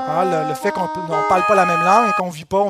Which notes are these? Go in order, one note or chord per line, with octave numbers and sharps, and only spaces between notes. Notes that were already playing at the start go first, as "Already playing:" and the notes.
Already playing: C4
D#4
D#4 G#4
D#5 G#5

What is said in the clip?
Hein. le, fait qu'on ne parle pas la même langue et qu'on ne vit pas au